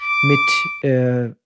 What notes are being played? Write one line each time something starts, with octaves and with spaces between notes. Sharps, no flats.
D6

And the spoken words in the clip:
mit äh,